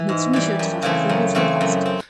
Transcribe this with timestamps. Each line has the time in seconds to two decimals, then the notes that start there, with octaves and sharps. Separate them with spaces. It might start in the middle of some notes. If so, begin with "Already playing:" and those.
Already playing: E3
0.09 G#2
0.33 E3 G3
0.59 F#2
0.82 C#3 E3 A3 C4
1.09 F#2
1.35 C#3 E3 A3 C4
1.61 F#2
1.86 C4